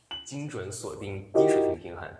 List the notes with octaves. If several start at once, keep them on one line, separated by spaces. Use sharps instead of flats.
F#7
D#4 E4 F#4 G4 A#4 D#5